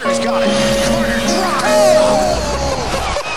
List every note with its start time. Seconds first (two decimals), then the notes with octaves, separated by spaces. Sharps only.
0.05 A#2 C#5
0.45 G#3 C#4 F4
0.86 A#2
1.25 G#3 C#4 F4
1.66 B2 D#5
2.07 G#3 C#4 F4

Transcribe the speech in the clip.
Carter's got it. Carter drives. Oh!